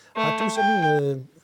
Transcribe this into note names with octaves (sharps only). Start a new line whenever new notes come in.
A3
G5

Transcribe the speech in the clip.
Har du sådan øh,